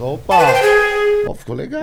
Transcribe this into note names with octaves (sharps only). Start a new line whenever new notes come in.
A5
B4
C5
G5
G#4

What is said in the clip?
Opa! Ó, ficou legal.